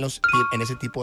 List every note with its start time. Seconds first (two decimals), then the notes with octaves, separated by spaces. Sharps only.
0.24 F6
0.29 D#7
0.33 C#6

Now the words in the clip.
los, en ese tipo